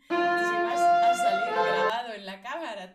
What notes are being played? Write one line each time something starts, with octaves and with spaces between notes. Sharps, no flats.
F4
F5
A4 C5